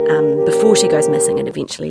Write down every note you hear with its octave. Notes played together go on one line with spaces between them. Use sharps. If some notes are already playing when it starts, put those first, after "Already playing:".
Already playing: D3 A3 D4 G4 A#4
A#2 F3 C#4 G4 A#4